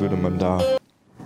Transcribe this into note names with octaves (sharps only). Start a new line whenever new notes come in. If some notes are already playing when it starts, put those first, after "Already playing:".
Already playing: G2 D3
C4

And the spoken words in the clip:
würde man da